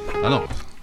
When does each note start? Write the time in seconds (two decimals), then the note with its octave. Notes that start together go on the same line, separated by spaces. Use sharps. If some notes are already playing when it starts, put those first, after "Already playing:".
Already playing: G#4
0.14 G#4
0.27 A#4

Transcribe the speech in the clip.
Ah non.